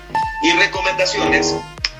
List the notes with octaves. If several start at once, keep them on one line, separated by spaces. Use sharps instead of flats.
A5
E2 D#3